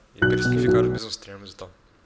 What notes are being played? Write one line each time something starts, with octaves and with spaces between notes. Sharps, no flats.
B1 F#6
B2
B1